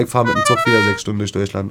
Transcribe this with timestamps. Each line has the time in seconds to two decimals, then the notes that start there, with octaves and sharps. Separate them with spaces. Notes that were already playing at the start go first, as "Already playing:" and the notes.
0.25 B4
0.35 D#5
0.45 D5
0.55 E5
0.65 A#4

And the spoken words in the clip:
ich fahre mit dem Zug wieder sechs Stunden durch Deutschland.